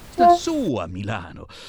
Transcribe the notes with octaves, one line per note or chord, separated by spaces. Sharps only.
F4